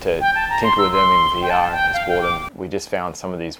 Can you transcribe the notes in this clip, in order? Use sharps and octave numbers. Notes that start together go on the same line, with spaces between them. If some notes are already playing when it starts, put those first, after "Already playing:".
G5
A5
A#5
C6
E6
C6
G5
A5
G5
F5
G5
D6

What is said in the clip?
to tinker with them in VR and explore them, we just found some of these